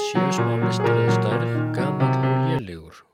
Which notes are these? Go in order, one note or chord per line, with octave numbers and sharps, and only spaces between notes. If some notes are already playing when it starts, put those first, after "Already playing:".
Already playing: G#4
F#3
A#2
F#3
G#4
A#2 A#4
F#3
A#2
D#3
F#3
C3
C3